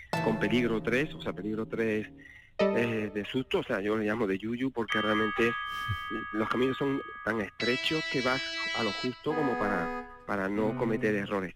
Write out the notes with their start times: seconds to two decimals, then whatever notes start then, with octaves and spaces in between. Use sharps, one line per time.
0.13 D#2 C#3 E3 E5 A5
2.59 G3 A4 D#5
4.88 D6 D#6 G#6 B6 C#7 G7
7.61 E4 E5
9.29 B3 G#4
10.56 C3 B3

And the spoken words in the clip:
con peligro 3, o sea, peligro 3 de susto, o sea, yo le llamo de yuyu porque realmente los caminos son tan estrechos que vas a lo justo como para para no cometer errores.